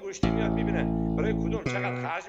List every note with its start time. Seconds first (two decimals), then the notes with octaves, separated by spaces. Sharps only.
0.23 A1
1.66 B2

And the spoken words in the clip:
گوشتی میاد می‌بینه برای کدوم چقدر خرج